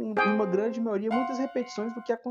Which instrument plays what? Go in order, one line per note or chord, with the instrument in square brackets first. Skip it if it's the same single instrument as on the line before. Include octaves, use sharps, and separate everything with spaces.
[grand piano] C4 [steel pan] G#4 G5
[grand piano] F5 F#5 C6